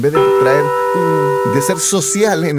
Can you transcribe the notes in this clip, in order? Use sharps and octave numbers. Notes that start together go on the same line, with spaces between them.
G4 B4 A#5 E6